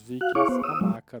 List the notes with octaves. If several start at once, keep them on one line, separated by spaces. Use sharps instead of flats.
F#4 F5 F#6
E4 G#4 C#5 F5 C#6 D6
B3 C5
D#6 E6
F#3 G#3